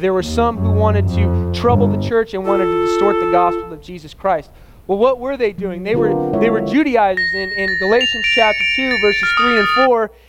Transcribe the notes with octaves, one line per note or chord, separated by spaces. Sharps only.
D#2
F#2
F2
G1
F4 A4
F#3
D3 B3 D4 F4 G4 A#4
C4
G#3 E4 A4 C#5 E5
A#6
A6
F7
D7
C#7
D7
A6
F6
D#6
A6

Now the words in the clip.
There were some who wanted to trouble the church and wanted to distort the gospel of Jesus Christ. Well, what were they doing? They were, they were Judaizers. In, in Galatians chapter 2, verses 3 and 4,